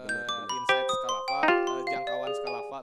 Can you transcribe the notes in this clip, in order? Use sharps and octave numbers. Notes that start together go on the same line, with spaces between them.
G6
D6
B5
G4 C5
D#6
C6
G5
D#4
F4 G4
C6
F5
D5
G#4
G#5